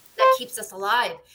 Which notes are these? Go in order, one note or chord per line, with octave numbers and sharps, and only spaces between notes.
C5